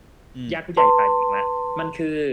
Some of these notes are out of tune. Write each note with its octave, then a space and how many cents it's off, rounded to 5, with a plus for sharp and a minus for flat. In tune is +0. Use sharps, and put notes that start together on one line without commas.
B4 +0 A5 +30 C6 +0